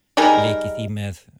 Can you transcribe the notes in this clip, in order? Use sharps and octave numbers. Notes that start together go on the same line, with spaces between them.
G3 D#4 G#4 A#4